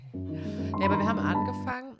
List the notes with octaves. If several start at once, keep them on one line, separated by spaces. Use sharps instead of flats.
F#2
D#3
G#3
F#2
G2 C6
B5
D#3 A#5 C6
G3
G2
G1 A5 B5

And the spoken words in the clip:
Ja, aber wir haben angefangen.